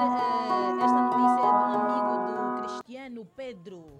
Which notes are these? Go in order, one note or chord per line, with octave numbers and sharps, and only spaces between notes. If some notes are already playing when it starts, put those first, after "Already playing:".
Already playing: B3 F#4
B4
F#4
B3
B3
G#3
G#3
F#4
B3